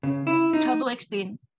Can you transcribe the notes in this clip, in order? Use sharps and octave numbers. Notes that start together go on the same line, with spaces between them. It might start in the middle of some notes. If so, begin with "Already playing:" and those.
C#3
E4
D#4